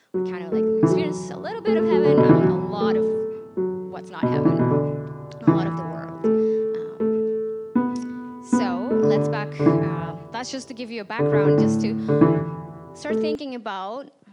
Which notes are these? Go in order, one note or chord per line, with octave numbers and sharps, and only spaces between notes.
F#3
A3
E3
F#3
A3
A3
F#3
D3
B2
E3
F#3
A3
F#3
B2
D3
E3
B2
D3
E3
A3
A3
B3
B3
A3
D3
D3
D3
E3
D3
D3
D3
A2
D3
E3
A3